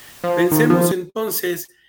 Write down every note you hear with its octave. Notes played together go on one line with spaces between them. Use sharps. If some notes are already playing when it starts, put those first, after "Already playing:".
F3
D#3
F3